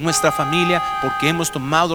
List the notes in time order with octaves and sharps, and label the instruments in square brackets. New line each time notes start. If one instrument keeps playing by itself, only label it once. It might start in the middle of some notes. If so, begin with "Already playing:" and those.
[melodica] G#4 G5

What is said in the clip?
nuestra familia, porque hemos tomado